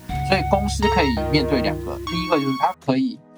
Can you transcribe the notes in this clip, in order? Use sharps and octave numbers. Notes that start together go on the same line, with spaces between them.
C#2 G2 F#5
A4 A#5
D#3 F4
D#4 C#6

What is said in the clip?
所以公司可以面对两个，第一个就是它可以